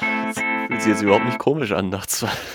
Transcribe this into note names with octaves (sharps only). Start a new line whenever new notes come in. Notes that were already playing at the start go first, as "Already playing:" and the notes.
A3 C4 E4 A4
A3 C4 E4 A4
A3 C4 E4 A4
A3 C4 E4 A4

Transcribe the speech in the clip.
es fühlt sich jetzt überhaupt nicht komisch an, nach zwei,